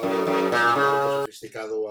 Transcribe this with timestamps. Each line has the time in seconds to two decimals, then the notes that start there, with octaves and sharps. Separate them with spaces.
0.03 F#2
0.27 F#2
0.52 A#2
0.76 C#3